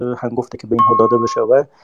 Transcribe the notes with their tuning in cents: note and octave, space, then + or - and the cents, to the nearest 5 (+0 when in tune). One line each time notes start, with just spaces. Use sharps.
C#6 -40